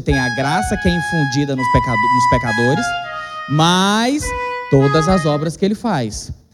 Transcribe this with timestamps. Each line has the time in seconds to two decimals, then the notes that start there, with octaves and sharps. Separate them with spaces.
0.12 G#5
0.42 F#5
0.71 G#5
1.58 B5
1.89 B5
2.47 G#5
2.76 F5
3.05 D#5
4.23 B4
4.81 G#4
5.11 D#5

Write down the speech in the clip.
tem a graça que é infundida nos, nos pecadores, mais todas as obras que ele faz